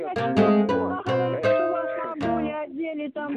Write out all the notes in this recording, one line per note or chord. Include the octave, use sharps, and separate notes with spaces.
C3 A#3
G#3 A3 C4
F#2 B4
B2 C4
D#4 C5 E5
D#2 A#3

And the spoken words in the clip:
Говорят, что, вот. а говорят, что вас на бабули одели там.